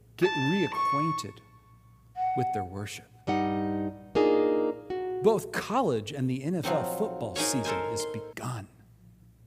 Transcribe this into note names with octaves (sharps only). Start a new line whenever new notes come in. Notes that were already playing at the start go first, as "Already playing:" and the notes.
A5
C#6
F#5
G2 G3 D#4 F#5
A#3 D4 D#4 F4 G#4
F#4
F3 F#3 C4 D#4
D#4 G#4 A#4 C#5
A4 A#4 C5 G#5
C6